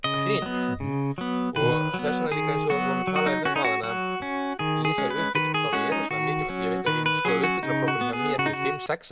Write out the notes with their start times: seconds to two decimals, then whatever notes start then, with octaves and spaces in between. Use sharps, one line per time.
0.04 C#3 D#5
0.42 F#3 B3
0.80 C#3
1.18 F#3 B3
1.56 D#3 B4
1.94 F#3
1.99 B3
2.32 D#3 G#4
2.70 F#3 B3 F#4
3.07 F#3
3.16 F#4
3.26 D#4
3.45 C#4 F#4
3.56 D#4
3.65 F#4
3.83 F#3 F#4
4.22 C#4
4.59 D#3 G#4
4.85 G#4
4.98 G#3 C#4
5.10 B4
5.35 D#3 B4
5.54 G#4
5.73 G#3 C#4 F#4
5.92 D#4
6.11 D#3 F#4
6.50 F#3 C#4
6.86 D#3 B4
7.06 B4
7.25 F#3 C#4 G#4
7.44 F#4
7.63 C#3 D#4
7.88 F#4
8.01 B3
8.13 G#4
8.38 C#3 F#4
8.46 D#4
8.53 F#4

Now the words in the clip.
hrinur Og þess vegna líka eins og við vorum að tala hérna um áðan að í þessari uppbytun þá er rosalega mikilvægt. Ég veit að ég myndi skoða uppbytunarprogram hjá mér fyrir 5-6